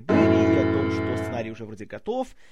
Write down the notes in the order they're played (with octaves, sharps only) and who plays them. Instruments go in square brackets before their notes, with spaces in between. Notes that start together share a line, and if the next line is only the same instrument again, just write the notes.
[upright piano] F#2 A2 E3